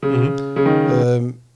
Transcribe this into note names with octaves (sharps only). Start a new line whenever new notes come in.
C#3
C#3
D#3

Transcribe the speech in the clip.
Mm um,